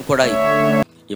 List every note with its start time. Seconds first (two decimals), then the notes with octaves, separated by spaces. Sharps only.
0.25 D3 A3 C#4 C#5 E5